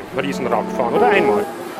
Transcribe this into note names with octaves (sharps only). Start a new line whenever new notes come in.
F#3
A3
A3
E4
B3 G#4
G#3 G#4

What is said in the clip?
Riesenrad gefahren. Oder einmal.